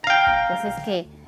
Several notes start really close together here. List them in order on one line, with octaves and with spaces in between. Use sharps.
A#5 F5 G5